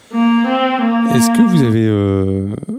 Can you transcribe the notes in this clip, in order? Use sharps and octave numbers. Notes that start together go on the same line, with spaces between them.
A#3
C4
A#3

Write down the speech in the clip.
Est-ce que vous avez euh,